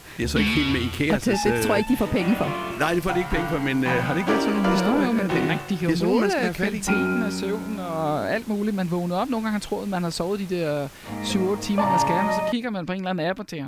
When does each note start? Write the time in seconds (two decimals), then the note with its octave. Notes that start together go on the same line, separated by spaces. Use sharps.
0.22 D2
0.38 B2
0.67 F2
1.33 A3 G#5 A5
1.89 D3
2.06 C3 G#3 B3 D#4
2.17 F#2 D3 D#3 G3
2.44 A3 F4 D5
3.09 C#2
3.31 G2 D3
3.85 G#1 F2 B3 G5
4.27 C#4 D#4 E4 G4 A#4 D5
4.64 E4 A#4 B4 D5 F5
5.29 G#1 F#4
6.87 F#2 G5 F6 D7 D#7
11.03 G#2 D#3 A#3
11.78 A2 C#3 D5 A5 A#5
12.16 F#3 D#5